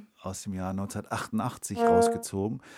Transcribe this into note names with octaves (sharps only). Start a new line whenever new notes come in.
A#3